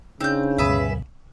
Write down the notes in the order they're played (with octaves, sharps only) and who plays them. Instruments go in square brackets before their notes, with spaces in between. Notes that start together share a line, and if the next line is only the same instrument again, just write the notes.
[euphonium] C#3 [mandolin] C4 G6 [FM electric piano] D4 D#4
[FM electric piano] D2 G2 B2 [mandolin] G#4 B4 E5